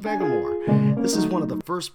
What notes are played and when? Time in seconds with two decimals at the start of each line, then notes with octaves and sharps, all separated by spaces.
0.06 D4 G#5
0.20 F4 G#4
0.67 A#2 C#3 G#3 D5
0.97 A#3 C#4 A#4
1.13 F#3 A3 D#4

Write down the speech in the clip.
Vegamoore. This is one of the first